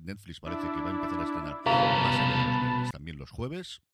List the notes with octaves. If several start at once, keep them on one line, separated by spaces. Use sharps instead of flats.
D4 E4
G1 C2 C#4 G#4 B4 F5 A5 A#5
B2